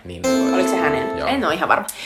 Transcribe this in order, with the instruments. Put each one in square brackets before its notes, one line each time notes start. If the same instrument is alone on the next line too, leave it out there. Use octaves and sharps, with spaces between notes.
[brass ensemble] A#3 E4 A4 [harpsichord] C4